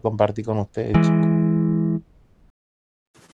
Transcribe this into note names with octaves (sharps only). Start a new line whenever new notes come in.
E3 G#3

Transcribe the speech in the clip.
compartir con ustedes, chicos.